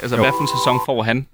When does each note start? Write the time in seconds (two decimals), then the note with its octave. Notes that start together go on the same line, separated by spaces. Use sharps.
0.21 E4 G4 B4 G5 B5
0.40 C6
0.52 B5
0.64 A5 C6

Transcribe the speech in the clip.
Altså, Jo. jo. hvad for en sæson får han?